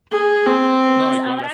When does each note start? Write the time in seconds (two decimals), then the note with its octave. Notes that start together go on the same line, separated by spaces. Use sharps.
0.12 G#4
0.46 C4